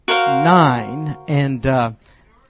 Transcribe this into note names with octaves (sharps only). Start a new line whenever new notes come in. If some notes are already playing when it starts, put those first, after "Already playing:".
F#4 A#4 C5 F5